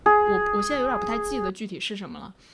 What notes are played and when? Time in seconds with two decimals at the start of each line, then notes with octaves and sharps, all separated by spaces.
0.06 G#4